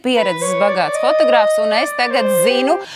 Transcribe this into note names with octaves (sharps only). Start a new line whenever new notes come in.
B4
C#5
D5
D#5
D5
C5
G4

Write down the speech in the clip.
pieredzes bagāts fotogrāfs. Un es tagad zinu,